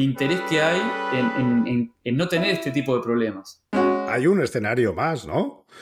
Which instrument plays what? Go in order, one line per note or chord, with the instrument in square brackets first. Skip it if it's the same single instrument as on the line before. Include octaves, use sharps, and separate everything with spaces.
[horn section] G3 C#4 G#4 A4 B4
[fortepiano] E4
G#3 C#4 F#4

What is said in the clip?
interés que hay en, no tener este tipo de problemas. Hay un escenario más, ¿no?